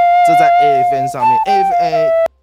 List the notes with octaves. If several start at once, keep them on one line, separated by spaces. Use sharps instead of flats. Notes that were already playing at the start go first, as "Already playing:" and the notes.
Already playing: F5
A5
G5
F5
F5
E5